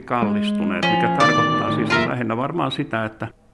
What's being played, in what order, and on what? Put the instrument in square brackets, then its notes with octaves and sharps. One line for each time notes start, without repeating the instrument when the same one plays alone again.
[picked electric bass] G#3
[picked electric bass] F3 [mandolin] C#4
[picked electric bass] A1 B2 D#3 [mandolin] D5
[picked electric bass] A2 D#3
[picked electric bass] F#1 E2 A#2 [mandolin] F4 A#4 E5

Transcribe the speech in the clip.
kallistuneet, mikä tarkoittaa siis lähinnä varmaan sitä, että